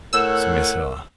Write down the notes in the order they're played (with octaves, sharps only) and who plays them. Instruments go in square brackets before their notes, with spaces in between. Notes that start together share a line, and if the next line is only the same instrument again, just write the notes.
[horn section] A2 C#5 F#5 [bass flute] A#4 [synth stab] E6